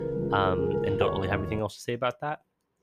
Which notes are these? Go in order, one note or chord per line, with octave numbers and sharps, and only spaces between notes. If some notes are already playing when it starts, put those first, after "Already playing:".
Already playing: C#2 C#3 E3 A#4 B4
C#2 C#3 E3
A#4
A#4
G#4
E1 D#2 D#3 A#4
C#5
E1 D#2 D#3 D#5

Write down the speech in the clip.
um, and don't really have anything else to say about that.